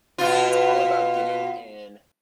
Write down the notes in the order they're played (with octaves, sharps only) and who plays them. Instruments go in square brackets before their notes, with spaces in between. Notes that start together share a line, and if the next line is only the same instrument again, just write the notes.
[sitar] B2 F4